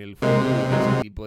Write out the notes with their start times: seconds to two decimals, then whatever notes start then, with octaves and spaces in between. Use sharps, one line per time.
0.22 C3 G#3 A#3
0.72 F#3 G#3